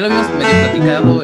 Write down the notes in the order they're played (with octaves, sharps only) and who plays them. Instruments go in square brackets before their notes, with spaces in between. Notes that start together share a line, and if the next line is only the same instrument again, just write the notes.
[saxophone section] E2
E2
A3
[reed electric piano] F#2 F#3
[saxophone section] B2
[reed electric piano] E4
[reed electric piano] D#3 D#4 [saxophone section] B3
[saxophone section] G#2
[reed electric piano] B2 B3